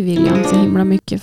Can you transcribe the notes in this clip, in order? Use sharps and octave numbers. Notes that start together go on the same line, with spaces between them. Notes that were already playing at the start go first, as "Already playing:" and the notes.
E4
F3
G#3
D4
D#4